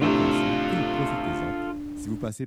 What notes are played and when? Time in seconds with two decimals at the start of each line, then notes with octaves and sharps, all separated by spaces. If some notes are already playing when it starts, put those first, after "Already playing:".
0.02 A2 C3 D4 F4 A4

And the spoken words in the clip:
en pensez et profitez-en si vous passez